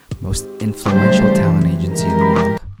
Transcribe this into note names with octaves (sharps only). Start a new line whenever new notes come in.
C#3 F#3 G3 A3 G4 C5
E3
E3 G#3 G4 A#4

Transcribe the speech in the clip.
most influential talent agency in the world,